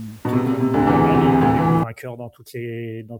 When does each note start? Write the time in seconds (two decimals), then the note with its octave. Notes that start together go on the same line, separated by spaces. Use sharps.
0.25 B2
0.33 C3
0.46 C3
0.60 C3
0.74 D2 D3
0.87 E2 E3
1.14 C3
1.41 D2 D3
1.59 E3